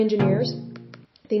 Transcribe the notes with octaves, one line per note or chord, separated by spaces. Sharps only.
B2 D3 F3 A#3 F4 G#4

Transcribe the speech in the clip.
engineers, the